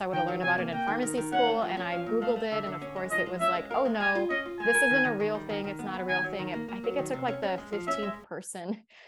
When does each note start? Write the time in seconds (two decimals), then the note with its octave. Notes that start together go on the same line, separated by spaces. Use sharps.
0.13 D#3 G5
0.28 F#3
0.43 C3 G#5
0.58 A#3
0.72 A#3 G5
0.88 D#3
1.02 D#3
1.17 D#3
1.32 C#4 F#5
1.47 A3
1.62 F3
1.77 C#4
1.92 F3 F5
2.06 A#2
2.22 A3 F5
2.36 A3
2.52 D3 E5
2.67 D3
2.82 C#4
2.96 G#3
3.11 F3 D#5
3.26 G#3
3.40 C#4 E5
3.56 G#3
3.70 A#4 F5
3.85 G#3
4.00 G#3 G#5
4.15 F4
4.30 C#4 D#5
4.45 F4
4.60 G#3 G#5
4.75 A#4
4.90 D#3
5.05 D#3
5.20 D#3
5.35 G3
5.49 D#3
5.64 D#3
5.79 B3
5.94 B3
6.09 D#3 G#5
6.24 F#3
6.39 D#3
6.54 A#3
6.68 A#3
6.84 F#3
6.98 D#3
7.13 C3
7.28 C#4
7.43 C#4
7.58 G#3
7.73 F3
7.87 C#4 E5
8.03 G#3